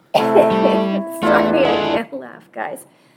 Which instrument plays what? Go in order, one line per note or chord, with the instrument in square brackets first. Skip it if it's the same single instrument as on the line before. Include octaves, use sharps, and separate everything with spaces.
[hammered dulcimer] C3 E4 [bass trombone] A3
[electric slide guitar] G3 [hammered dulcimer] C#6
[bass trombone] E2 [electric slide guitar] A3 [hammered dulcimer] D4 E4 F4
[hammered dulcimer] D3 G#3 A5 [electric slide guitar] E4 G#4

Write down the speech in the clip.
Sorry, I can't laugh, guys.